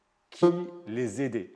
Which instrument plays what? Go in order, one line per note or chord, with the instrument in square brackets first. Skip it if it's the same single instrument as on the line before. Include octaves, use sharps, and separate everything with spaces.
[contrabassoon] F3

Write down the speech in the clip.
qui les aidait.